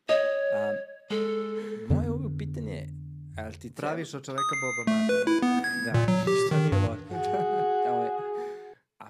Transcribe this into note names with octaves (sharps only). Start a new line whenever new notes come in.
C#5 D#5
G#3 A4
F2 D3 B3
D#6
C7
A3
B4
E4
B3
G#6
A#2
F#3
G4
D#3
G2
F#4 G#4